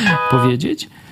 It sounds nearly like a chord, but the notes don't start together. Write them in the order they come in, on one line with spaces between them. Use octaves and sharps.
G#5 B4 D#5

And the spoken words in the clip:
powiedzieć.